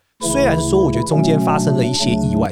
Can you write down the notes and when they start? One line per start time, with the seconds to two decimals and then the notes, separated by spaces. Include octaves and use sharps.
0.22 D2 C#3 E3 A3 E4
1.11 B2 F#3 A3 C#4
1.56 D4
2.00 D2 C#3 F#3 A3 D4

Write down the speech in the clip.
虽然说，我觉得中间发生了一些意外。